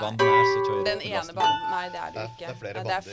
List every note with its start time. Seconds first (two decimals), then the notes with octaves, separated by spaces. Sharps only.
0.19 G4 C#5 B5
1.40 A5 F#6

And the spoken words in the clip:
banden her som kjører Den ene banden Nei, det er det jo Det er- ikke. det er flere det er bander.